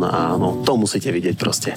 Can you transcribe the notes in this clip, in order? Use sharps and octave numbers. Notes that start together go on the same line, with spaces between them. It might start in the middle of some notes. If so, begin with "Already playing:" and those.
Already playing: C3 E3 A3
B3 D4
F#4